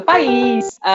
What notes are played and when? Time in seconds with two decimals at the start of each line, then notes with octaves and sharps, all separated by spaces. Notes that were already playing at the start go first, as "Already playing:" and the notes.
0.12 A#4
0.27 G4
0.42 G4